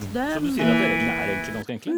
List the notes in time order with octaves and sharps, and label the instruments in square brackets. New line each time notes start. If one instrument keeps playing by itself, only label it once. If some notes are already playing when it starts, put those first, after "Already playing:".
[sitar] E3 [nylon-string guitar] A#3 E4